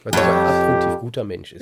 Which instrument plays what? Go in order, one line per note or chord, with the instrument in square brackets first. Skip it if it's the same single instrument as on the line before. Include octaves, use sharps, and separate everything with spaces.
[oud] F2 C#5 [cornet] G4